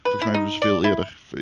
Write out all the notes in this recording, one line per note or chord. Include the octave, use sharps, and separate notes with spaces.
B4
E4
D#4
D5
E4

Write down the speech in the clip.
Volgens mij hebben we ze veel eerder.